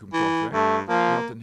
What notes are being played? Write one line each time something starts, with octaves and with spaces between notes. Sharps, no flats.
E3
G2 A3
F3 A#3